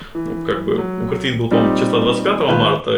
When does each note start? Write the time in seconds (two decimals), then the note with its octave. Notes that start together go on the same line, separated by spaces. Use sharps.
0.15 E3
0.78 F#3
1.51 A#2 G3 C4 D#4 G4
2.49 D#3 G#3 F4 B4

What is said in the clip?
Ну, как бы, Укртвит был, по-моему, числа 25 марта,